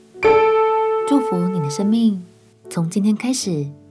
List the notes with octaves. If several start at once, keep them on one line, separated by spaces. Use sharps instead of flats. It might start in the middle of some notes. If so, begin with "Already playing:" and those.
A4 D7